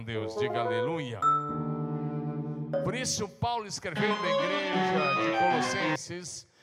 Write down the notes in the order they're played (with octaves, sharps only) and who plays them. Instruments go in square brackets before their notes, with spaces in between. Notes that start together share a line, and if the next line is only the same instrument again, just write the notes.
[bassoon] A2
G#3
F4
B4
[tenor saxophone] D3 [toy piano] E6
[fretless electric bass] D#2 D#3
[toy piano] C#5
[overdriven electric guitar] G#3
C6
C#5
D4
D4
F#3
D#5
A2
G5
B2
C5
D#3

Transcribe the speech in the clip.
Deus. Diga aleluia. Por isso, Paulo escrevendo à igreja de Colossenses,